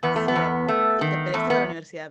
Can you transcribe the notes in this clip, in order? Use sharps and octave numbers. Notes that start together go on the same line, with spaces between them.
E2 B3
A3
B3
E2
A3
D#3
E2 A3
B3